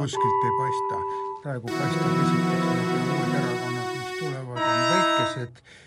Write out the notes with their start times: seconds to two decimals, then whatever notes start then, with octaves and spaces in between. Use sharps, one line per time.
0.13 G4 A5 B5
1.68 D#3 F3 B3 E4 F#4
4.57 D#4 E4 A#5